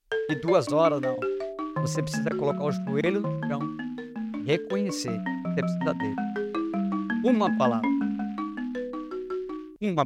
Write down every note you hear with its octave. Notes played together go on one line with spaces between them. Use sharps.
A4
A#4
D5
D4
D4
C5
G4
E5
D#4
D#3
D#3
A3
F#4
F#3
F#3
A3
E4
D#3
A#3
D#4
B3
A#4
A3
D4
A4
B4
D4
F#3
C4
F3
F3
C4
C4
G#3
G#4
E4
G3
D#4
A#3
A3
A3
A#3
C#4
G#3
G#3
D#4
B3
B4
D#4
F#4
F#4
D#4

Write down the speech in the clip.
de duas horas, não. Você precisa colocar o joelho no chão e reconhecer que você precisa dele. Uma palavra. Uma